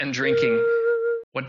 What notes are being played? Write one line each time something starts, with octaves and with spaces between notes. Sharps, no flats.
A#4